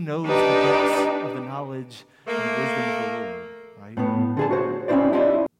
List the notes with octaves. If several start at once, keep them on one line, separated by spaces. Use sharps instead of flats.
D4 D#4 G4 B4 D5
A3 A#3
A2 B3
D3 G#4 A5
F#4 C5 C#5
C4 C#4 D#4 E4 C5 D5
D4 E4 F4 G4 D5 D#5